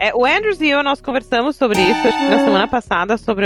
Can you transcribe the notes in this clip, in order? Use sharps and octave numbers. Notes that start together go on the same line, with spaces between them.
D#4 F#5 G5 A5 A#5
C#4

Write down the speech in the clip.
É, o Andrews e eu, nós conversamos sobre isso, acho que na semana passada, sobre